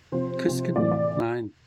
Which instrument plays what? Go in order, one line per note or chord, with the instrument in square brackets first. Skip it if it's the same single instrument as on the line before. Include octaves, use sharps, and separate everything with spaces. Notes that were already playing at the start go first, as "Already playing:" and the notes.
[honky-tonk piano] C3 F3 C5
C3 F3
A2 E3 D5
D5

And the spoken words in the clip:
Christken? Nine.